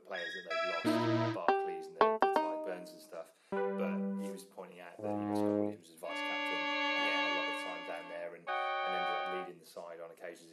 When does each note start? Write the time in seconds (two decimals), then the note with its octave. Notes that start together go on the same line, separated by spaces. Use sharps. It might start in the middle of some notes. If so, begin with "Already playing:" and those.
0.14 G#6 A#6
0.50 E5 E6 G#6 D7
0.84 A#2 D#4 E4
1.48 G4
2.01 A3
2.22 G4
2.36 D#4
3.52 G3 B4
5.00 G#2
6.07 D4 C#5
8.48 F#4 C#5 D#5 F#5 G5